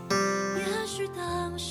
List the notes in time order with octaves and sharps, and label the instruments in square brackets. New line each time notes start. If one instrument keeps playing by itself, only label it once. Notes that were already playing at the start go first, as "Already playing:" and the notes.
[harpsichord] G3